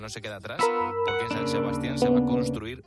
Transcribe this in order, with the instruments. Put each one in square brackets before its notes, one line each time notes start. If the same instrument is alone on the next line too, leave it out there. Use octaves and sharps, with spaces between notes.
[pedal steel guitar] B3 F4 [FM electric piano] A#4 B5 E6
[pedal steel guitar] F#5
C#3 A#3 D4
[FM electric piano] B3